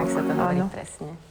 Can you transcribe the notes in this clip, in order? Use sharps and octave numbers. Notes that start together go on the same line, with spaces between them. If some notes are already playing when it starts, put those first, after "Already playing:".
Already playing: F#3 A#3 C#4